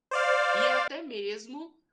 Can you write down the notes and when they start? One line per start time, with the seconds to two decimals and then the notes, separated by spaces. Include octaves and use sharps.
0.11 C5 D5 F5